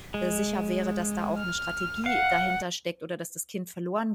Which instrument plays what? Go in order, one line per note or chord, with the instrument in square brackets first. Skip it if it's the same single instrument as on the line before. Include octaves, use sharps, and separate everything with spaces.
[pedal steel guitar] G#3
[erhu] F6
[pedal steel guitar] F5 [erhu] F#5